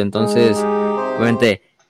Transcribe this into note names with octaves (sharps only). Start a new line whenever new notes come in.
G#3 D#4
G#3 G4
C3 C5